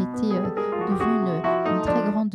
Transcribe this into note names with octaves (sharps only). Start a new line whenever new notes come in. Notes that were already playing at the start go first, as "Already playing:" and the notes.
Already playing: B2
B3
G3 G#4
A4
G#3 G#4 A#4
F4
F3 F#4
G4
C3 F#4 G#4
C3
F3 E4 F#4
A3 D#4
F3 D4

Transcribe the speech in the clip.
était euh, devenue une, une, très grande,